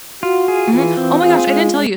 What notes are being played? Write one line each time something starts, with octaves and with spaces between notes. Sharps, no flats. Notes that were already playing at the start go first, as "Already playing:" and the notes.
F4 F#4
G#4
E3 F4
C4
F4 G#4
G#3